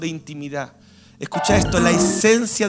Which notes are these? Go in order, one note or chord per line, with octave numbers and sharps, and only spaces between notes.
D5 F5 F#5 A5
G1 F2 G#2 D#3 A4
F6
A#3 D6 D#6
G3 D#4 F4
A6